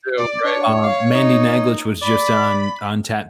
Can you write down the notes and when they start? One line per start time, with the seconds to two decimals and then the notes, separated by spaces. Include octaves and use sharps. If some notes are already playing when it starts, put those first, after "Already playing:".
0.17 D5
0.44 D4 C#5
0.84 F5
1.15 D#4
2.02 D5 B5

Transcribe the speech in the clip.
too, right? Uh, Mandy Naglich was just on Untappd